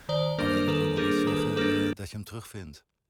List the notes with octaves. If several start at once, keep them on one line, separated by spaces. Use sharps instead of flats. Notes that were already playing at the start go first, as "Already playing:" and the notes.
D#3 C5 D5
G3 A#3 D4 A#4 C5
A#4
D#3 A4 B4
G3 A#3 D4 G#4 A#4
D#3 A4 B4
G3 A#3 D4 A4 B4